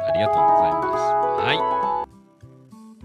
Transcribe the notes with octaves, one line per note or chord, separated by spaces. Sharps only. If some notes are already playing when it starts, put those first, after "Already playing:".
Already playing: C#5 E5
G#5
F#5
G#4
E4
D#4
D#4
E4
F#4
G#4
B4
A4
C#5
B5
G#5
A5